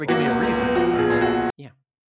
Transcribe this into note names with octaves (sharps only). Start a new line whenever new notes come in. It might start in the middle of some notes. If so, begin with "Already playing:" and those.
A#3 F#4
C#2
C#2
B2
F3 F#4
A#1
G#4
A#1
F#4